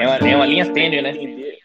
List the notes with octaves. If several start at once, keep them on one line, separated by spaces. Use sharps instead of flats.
A#3 D4 A#4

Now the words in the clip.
é, uma, é uma linha tênue, né?